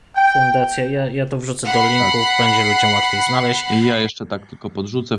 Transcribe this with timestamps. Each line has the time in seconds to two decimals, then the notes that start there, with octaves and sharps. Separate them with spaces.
0.16 G5
1.66 F#5 B5 C7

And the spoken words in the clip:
Fundacja, ja, ja to wrzucę do linków, będzie ludziom łatwiej znaleźć. I ja jeszcze tak tylko podrzucę.